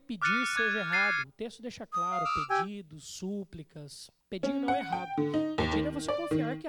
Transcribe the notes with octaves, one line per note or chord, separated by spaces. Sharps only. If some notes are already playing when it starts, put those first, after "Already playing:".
D6 F6 F#6 A6 C#7 D#7
D6 G#6
A6 C7 D#7
D#6
F5
D6 E6 F6
G4 G5 G#5 E6
C#4
F#5
G5
D3
D#4
D#2
D#3
D5
D#3